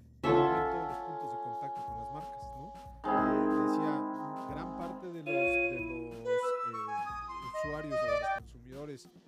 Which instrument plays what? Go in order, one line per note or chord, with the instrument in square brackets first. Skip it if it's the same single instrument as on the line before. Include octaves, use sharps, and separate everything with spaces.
[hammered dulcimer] C#4 F#5 [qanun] F4 A4 E5
[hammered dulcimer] D#3 G#3 C4 E4
[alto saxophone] F4 [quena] C#5 [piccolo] D#7
[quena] E4
[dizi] B4
E6
E6
C#6
G#5
D#6
C6
D#5
D#5
D5
G5